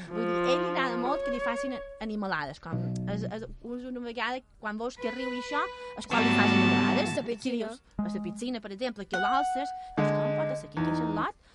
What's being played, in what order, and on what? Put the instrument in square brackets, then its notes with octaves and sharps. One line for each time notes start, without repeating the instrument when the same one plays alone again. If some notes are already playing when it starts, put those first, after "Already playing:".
[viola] F3
C#5
[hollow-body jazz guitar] B1
[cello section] B4
[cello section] G#2 A3 F#4 [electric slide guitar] F#3 G3 [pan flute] B3 [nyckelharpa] A5
[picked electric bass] G#3
[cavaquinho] F#5
[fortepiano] D3 G#3 [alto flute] D#5
[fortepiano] E2 [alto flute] D#4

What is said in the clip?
Vull dir, a ell li agrada molt que li facin animalades, com és, és, una vegada, quan veus que riu i això, és quan li fas animalades. Piscina. Que dius, la piscina, per exemple, que l'alces, dius, com pot ser que el lot?